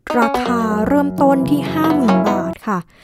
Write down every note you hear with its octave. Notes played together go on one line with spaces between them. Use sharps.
D#4
C#4
B3
F#2 A#3
F#2
F#2
E3
C#3
F#2
A#3
B3 E4
A#3 C#4
E4
B3 D#4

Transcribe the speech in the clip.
ราคาเริ่มต้นที่ 50,000 บาทค่ะ